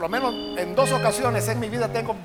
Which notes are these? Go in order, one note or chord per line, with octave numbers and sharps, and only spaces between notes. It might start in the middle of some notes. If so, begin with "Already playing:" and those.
G#3 D4
D#3 G#3 C5
A#2
G2 C#3